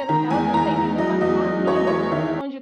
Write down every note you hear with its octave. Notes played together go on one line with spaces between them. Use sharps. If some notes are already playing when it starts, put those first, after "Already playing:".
Already playing: A#5
D#3
E2 G#5
E2 A#5
E2
F#3 D#5
E2 D#5
F#3
E2 C#5
D#5
E2 C#5
D#3 E5